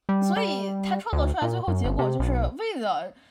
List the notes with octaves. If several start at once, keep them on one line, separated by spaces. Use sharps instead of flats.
G3
G3
D2
A#2
F#2
G1
C3
B1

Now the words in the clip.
所以他创作出来最后结果就是为了